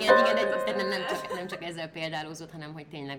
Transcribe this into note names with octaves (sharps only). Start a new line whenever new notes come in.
C5 C#5 D#5 C6 F#6 A6